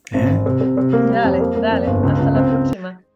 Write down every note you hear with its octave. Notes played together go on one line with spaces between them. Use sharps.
G#1
G#1
C3
C3
C3
A#3
G3
F2
A#3
A#3
F2
G1
C#2
C#2
C4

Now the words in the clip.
¿eh? Dale, dale. Hasta la próxima.